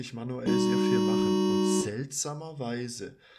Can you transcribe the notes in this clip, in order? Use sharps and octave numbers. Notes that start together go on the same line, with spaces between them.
G3 D#4 F#4